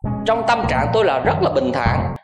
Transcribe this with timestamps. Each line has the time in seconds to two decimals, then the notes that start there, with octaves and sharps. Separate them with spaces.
0.04 B2 G#3 C#4
0.63 C2 A#2 F3 A3
1.24 F#2 D#3 F#3
1.86 F2 C3 F3 A3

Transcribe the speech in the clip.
trong tâm trạng tôi là rất là bình thản.